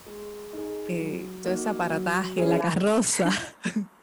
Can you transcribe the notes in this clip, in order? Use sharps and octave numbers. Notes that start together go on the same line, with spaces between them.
G#3
D#4 G#4
F#3
A#3 D#4 F#4
F#3
C#4 E4 G#4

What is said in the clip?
eh, todo ese aparataje, la carroza.